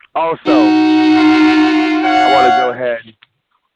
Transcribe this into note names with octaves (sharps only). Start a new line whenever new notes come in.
D#4 F#4
F4
C#5 F5 F#5